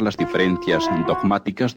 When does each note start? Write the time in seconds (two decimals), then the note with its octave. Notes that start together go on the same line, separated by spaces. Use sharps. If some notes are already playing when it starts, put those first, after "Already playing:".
0.19 F4
0.70 E4
0.83 E4
0.87 F4
1.05 F#4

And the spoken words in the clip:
las diferencias dogmáticas